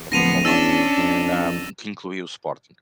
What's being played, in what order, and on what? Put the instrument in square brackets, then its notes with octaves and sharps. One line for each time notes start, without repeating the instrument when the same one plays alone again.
[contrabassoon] D1 [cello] F3 B3 [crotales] A#6 D#7 F7
[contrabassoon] E2 [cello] C#4 D4 [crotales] E6 A6 E7
[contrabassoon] F2